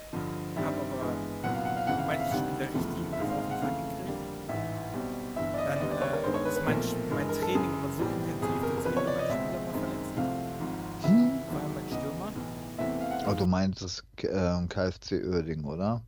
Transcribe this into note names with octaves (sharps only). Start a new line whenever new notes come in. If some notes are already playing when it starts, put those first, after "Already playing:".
Already playing: D#5
G2 D3 F3
G2 D#3 G3 C4 E5
G2 E3 G#3 B3
C2 A#2 F#3 B3 F#5
F5
F#5
F5
G1 F2 C#3 E3 F#5
F5
E5
F5
D2 C3 D#3 G3 F#5
F1 E2 C#3 F3 A3
E5
A#1 G#2 D#3 G#3 C4 F5
F5
F5
F#5
F2 C#3 E3 A3 F5
F2 D3 G3 A#3
A1 G#2 E3 E5
B1 B2 G3 C4
G1 G2 E3 E5
D5
D#5
D5
D#2 D3 G3 B3 D#5
D5
C#5
A#4
G2 D#3 G#3 B3 C5
C#5
B4
B4
B1 A#2 F3 A3 C4 A#4
G2 E3 G#3
A#4
A4
F#2 C#3 E3 G#4
B1 A2 E3 G3 C4
G1 F2 C3 G#4
A#4
A#4
E2 C3 F3 B4
C#5
D5
D#5
C#2 B2 G#3 C4 E5
F#2 D#3 G#3 C4
C2 C3 F3 A3 C4 F5
G#1 G#2 F3
C#2 C#3 E3 E5
E1 D#2 D#3 F#3
E2 C#3 E3 D#5
B1 A2 E3
E2 C3 E3 A3 C4 E5
F5
F#5
D#3 G#3 F5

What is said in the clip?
hab aber manche Spieler richtig übelst auf den Sack gekriegt. Dann äh, ist mein, mein Training immer so intensiv, dass sich alle meine Spieler mal verletzen. Hm. Vor allem mein Stürmer. Oh, du meinst das äh, KFC Oerding, oder?